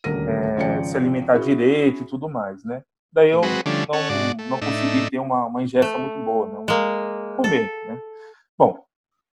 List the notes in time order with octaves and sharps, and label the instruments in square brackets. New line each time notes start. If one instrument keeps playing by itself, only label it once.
[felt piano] D#1 D2 C#3 A#4 A#6 D#7
G#1 C#3 F3 D5 G5 C#7
C#4 E4 F#4 G#4
[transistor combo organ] F#3 G#3 C4 F#4 B4
D3 F3 G3 A3 C#4 D4
C#4 A4 C#5 F#5
G#2 D4 F#4 D5
A3
A2 D4 D#4 E5
[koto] A3
G#3 A#3
A4